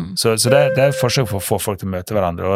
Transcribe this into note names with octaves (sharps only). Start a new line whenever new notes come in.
C5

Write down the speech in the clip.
Mm. Så, så det, det er et forsøk på å få folk til å møte hverandre.